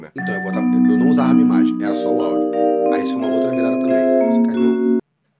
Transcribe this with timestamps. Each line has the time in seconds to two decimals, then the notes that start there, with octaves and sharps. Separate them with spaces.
0.18 F#3
0.52 B3 D#4
0.85 F#3
1.18 B3 D#4
1.53 D#4
1.85 G4 A#4 D5 F5
2.20 D#4
2.53 G4 A#4 D5 F5
2.86 C4
3.19 F4 G#4 C5 E5
3.53 C4
3.88 F4 G#4 C5 E5
4.21 A#3
4.54 C#4 F#4